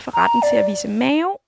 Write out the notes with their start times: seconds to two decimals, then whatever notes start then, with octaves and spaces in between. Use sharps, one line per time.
0.14 A#5
0.42 D5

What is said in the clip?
for retten til at vise mave,